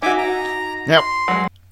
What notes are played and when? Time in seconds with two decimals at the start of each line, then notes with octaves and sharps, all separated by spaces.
0.02 D#4 F#4 E5 G#5 D6
0.18 A#5
0.96 C6
1.28 F#3 G#3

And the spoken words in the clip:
Now,